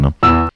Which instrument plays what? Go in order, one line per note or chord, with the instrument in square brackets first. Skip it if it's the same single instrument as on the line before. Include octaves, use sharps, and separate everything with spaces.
[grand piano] E2 E6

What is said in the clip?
Ne?